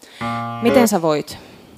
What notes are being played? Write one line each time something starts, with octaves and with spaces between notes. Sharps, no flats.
A#2
G#3 C#4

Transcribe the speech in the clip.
miten sä voit?